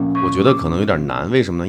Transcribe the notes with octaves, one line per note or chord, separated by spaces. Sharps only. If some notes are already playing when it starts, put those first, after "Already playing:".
Already playing: A#2 F3 A#3 C#4
C#6
D6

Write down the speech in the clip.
我觉得可能有点难。为什么呢？